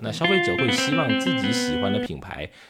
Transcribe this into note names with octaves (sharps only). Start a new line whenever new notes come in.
F4
C4
B3
C4
C4
C4
C4
B3